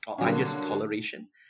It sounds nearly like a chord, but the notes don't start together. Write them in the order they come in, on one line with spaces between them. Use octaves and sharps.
C#4 F#3 G3 D3 A#3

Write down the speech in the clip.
or ideas of toleration.